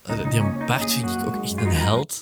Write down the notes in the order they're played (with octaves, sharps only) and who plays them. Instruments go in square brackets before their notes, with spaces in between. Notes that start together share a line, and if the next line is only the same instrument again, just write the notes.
[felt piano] C#2 [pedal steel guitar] D#4
[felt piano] C#3 [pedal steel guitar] D#4
[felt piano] A#3 [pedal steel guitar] C#4
[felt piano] C#4 [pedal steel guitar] D#4
[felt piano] A#3
[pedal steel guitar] G#4
[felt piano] A#3
[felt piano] F#2 [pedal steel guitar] F#4
[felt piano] G#3
G#3
F#2
[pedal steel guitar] F4
[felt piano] F3 [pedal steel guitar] D#4
[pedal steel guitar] B4
[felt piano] G#3 [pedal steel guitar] A#4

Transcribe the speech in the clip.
eh, Die Bart vind ik ook echt een held.